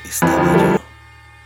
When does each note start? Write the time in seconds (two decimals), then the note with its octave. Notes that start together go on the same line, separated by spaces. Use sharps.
0.22 F2 E3
0.37 D3 F3
0.54 G3 A3